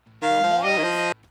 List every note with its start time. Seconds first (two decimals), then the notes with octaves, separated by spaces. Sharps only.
0.22 D#3 F5
0.44 F3
0.64 G3 D#5
0.78 D#3
0.84 F3